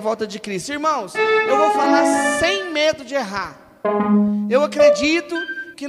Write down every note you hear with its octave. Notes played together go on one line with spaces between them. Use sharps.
A4
G#4
C#4 E4
D5
G#3
G#3
D5
G6